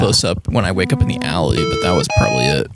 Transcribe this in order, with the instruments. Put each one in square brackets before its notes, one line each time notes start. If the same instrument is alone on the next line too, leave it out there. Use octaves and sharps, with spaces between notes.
[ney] B3
E4
[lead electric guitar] A4
[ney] D#5 [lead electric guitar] G#5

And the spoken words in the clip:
close up when I wake up in the alley, but that was probably it.